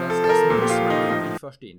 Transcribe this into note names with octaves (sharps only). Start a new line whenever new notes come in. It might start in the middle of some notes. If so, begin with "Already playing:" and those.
Already playing: C3 F3
A4
A4
A#4
A#2 F3 A4
G4
F4
D#4
A2 F3 D#4